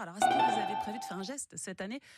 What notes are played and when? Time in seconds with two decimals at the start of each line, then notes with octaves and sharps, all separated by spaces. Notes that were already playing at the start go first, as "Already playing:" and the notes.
0.22 F#5
0.31 G5
0.39 A5
0.48 G5